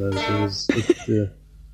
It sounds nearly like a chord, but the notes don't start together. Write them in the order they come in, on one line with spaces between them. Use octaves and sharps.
A#4 D4 A3